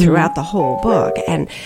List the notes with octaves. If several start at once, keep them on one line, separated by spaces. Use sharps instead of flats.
G#5
C#5 G5 A5
G4 A4 A#4 C#5 E5 F#5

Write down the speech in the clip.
throughout mm-hmm. the whole book. And